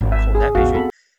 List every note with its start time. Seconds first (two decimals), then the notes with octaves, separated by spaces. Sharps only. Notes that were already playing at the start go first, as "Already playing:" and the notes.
0.01 G#1
0.12 E5
0.35 G#4
0.55 A1 E2 F#4 F5
0.74 B3 C4 A4 B5